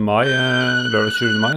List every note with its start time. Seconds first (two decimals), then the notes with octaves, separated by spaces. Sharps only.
0.25 G6
0.61 F#6